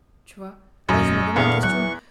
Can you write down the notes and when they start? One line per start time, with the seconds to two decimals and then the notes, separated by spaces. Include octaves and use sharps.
0.89 D#1 F#2 D#5
1.36 E2 A#2 D3 F5 C#6
1.63 E3 F#3 C#6 F#6